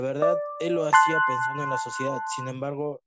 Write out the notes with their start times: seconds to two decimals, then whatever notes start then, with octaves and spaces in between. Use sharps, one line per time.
0.22 D5
0.93 A5 C6 F#6